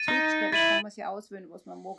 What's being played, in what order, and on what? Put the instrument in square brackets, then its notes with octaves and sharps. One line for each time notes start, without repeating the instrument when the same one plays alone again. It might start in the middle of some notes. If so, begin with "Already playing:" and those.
Already playing: [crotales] A6 D#7
[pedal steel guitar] D#4
[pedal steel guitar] E4 [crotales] A6 D#7 F#7